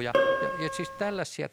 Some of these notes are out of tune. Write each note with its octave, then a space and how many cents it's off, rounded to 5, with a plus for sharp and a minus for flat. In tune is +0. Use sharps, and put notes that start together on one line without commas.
C#5 -45